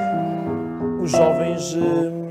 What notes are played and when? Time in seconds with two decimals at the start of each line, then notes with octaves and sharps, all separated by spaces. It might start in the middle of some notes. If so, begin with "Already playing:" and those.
Already playing: G3 F5
0.12 E3
0.46 E2
0.80 E2
1.13 F3 E5
1.48 F3
1.81 D3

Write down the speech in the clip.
os jovens